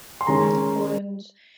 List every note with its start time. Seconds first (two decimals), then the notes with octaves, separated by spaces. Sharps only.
0.21 C6
0.27 D#3 G#3 C#4 A#5